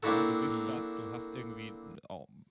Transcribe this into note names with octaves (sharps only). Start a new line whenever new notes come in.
A#3 C4 D4 E4 F#4 A4